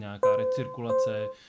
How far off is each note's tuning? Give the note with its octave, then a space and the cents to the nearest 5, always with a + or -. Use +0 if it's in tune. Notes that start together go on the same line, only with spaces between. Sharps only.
C5 -35
C5 -5